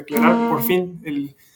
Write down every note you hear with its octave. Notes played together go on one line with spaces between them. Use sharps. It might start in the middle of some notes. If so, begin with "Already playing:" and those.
A#3